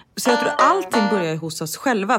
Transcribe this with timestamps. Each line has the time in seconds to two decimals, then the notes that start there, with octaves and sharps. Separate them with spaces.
0.26 A#3 D4
0.59 F#3 D#5
0.93 A#3 D4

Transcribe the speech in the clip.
Så jag tror allting börjar hos oss själva.